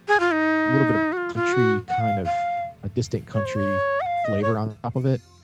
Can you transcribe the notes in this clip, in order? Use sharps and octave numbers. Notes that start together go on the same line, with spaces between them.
G#4
F4
D#4
F#4
F4
F4
F#4
F#5
F5
F5
C#5
C5
C#5
F#5
F5
D#5
C#5